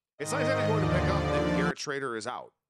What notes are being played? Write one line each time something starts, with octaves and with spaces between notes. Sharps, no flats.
G#2 D#3 D#5
D#2 D3 F3 D5
D#2 D3 F3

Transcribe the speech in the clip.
it's not exactly going to pick up that Garrett Shrader is out.